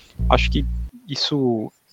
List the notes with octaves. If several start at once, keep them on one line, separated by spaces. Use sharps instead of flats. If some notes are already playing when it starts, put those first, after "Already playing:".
A#1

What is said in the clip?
Acho que isso